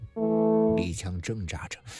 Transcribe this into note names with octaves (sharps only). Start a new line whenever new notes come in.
E3 A3